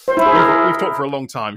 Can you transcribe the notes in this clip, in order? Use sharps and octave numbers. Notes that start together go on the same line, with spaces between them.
C5
E4
G#4
A#4